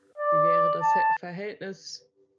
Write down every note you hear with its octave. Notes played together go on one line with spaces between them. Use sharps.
D5
A5